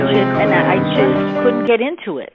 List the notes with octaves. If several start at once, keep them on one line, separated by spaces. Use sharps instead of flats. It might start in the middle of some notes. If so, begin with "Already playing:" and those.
Already playing: C3 F3 G#3
C4
D#3
B3
G2
D4
G3
D4